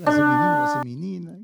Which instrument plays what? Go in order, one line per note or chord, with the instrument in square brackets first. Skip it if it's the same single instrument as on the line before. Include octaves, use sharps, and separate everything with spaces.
[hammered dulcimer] D4